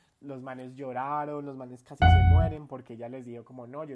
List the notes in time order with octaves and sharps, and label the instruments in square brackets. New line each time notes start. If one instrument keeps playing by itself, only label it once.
[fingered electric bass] E1 A1 F2 [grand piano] F#5